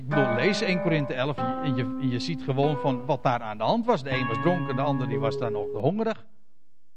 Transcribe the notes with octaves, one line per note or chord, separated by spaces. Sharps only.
G3 G#3 D5 F#5
C4
B3
C#3 C#5 C#6
G#4